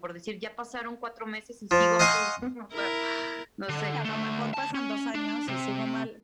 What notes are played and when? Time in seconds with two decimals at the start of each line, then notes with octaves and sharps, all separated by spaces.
1.71 F3
1.99 D#5 F5 F#5 G#5 C6 C#6
2.73 E4 A#4
3.69 D3
4.05 D3 A3
4.54 D2 A5
4.75 C#4
5.15 D4
5.48 C3 C4